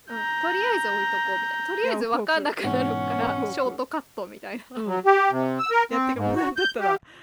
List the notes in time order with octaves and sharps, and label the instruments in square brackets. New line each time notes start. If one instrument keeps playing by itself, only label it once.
[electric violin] A#5 G6
[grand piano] G#2 B2 E3 [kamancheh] C#4 F#5
[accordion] F#3
G4
C3
E6
A#4
C4
G#2
F#4
G6
G4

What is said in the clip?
うん、とりあえず置いとこうみたいな。とりあえず分かんなくなるから置く置く。ショートカットみたいな、うん。いやってかも。うなんだったら